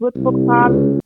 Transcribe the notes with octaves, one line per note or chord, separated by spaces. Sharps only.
C2
C#2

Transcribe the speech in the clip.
Würzburg fahren